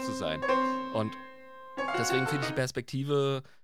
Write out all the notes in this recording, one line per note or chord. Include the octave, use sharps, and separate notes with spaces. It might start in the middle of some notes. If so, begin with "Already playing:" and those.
Already playing: C4 C5
C#5
C4 C5
C#4 C#5
F5
F#4 F#5
F#4 F#5
A4 A5
D#4 D#5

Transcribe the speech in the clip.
zu sein? Und deswegen finde ich die Perspektive